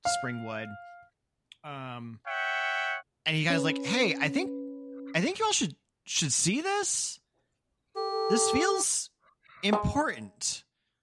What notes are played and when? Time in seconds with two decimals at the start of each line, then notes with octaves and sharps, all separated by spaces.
0.05 F5
2.27 C#5 E5 F#5 G5
3.50 C#4 B4
7.96 G4 A4
8.11 A4
9.73 G#3